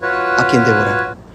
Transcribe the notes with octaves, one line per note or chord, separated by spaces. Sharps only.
F4 F#4 B4 C#5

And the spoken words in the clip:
a quien devorar.